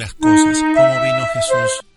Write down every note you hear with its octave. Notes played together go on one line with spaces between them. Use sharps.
D#4
E5
C5